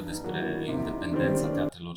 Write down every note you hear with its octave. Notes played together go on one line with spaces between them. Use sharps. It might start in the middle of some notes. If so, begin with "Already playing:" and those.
Already playing: G2 D#4
D#4
D#3 F#3 A#3
E4
C3 D#4
D4
D#3 G3 C4
C#4
D4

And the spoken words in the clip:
despre independența teatrelor